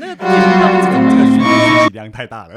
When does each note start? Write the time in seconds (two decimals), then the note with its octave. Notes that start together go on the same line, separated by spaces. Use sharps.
0.22 F#3 G3 F4 F#4
0.89 A2 C4
1.41 A#2 D#4 E4 C#6 D6